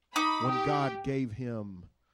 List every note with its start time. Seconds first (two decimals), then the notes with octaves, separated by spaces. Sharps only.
0.16 D#4 B5 D6
0.48 G4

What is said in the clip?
when God gave him